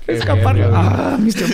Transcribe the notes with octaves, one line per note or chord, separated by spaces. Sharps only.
G2